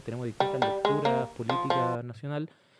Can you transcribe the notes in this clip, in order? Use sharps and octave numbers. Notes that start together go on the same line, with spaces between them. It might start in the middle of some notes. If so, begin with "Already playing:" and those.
G3
G3
G#3
A#3
F3
F3